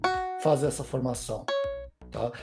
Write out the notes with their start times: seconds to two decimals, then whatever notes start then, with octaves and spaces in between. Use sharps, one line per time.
0.04 F#4
1.48 C#5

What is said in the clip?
fazer essa formação. Tá?